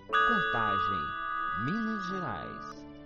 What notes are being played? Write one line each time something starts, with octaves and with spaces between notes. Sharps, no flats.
D6 D#6 F#6 G#6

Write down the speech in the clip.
Contagem, Minas Gerais,